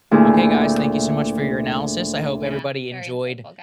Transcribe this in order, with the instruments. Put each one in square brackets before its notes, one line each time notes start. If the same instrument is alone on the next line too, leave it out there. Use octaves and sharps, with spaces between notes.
[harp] D2 A#2 E4 G#4